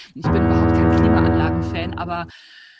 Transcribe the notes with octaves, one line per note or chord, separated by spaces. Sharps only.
E2 G#2